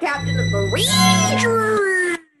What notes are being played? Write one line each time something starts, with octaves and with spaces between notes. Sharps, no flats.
G#1 E3 B6
A2 F#3 F#5 C6 G#6
A3